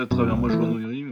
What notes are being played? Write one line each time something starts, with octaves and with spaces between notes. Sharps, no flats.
F#2 B2
C2
E3 A3